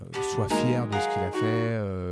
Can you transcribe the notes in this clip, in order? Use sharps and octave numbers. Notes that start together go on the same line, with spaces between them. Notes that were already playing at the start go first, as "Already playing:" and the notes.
B3 D4 G4
D#3 F#3 G#3 A#3 A#4 G#5
G#4 A#4 F5 F#5 D#6
D#4 F#4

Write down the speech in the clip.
soit fier de ce qu'il a fait